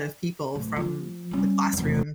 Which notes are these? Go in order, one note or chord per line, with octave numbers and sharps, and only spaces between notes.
D1
F3
G3 C#4
F1 E2